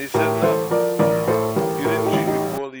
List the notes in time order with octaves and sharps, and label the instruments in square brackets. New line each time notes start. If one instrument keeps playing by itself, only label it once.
[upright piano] A2 G4 A#4
A1 A4 C5
F3 A#4 D5
A1 A#4 D5
A2 A4 C5
A1 G4 A#4
A2 G4 A#4
A4
D#4 G4
A1
D#4 G4
G3